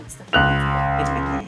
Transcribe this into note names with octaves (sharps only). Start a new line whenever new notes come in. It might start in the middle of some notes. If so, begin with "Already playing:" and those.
C#2 F#6 F7